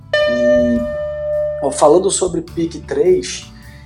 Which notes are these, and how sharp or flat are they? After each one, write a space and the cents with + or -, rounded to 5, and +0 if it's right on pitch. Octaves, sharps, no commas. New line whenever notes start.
D5 +35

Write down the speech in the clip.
e ó, falando sobre pick 3,